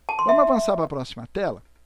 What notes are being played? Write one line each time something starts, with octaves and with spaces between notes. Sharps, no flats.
A5
C6
E5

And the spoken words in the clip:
Vamos avançar para a próxima tela?